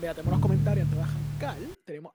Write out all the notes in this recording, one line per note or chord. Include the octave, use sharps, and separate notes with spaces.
C2 A2 D3